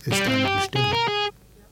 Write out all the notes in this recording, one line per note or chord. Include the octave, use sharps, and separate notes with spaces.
G3
C4
G4
G#4
A#4
G#4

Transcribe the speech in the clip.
ist deine Bestimmung.